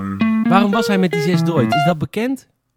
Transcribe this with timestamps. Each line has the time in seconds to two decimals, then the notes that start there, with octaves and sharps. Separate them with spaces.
0.21 A3
0.45 A#3
0.73 A#4
1.13 G#4
1.34 E3
1.57 A2
1.72 F5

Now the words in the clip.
Waarom was hij met die zes droids? Is dat bekend?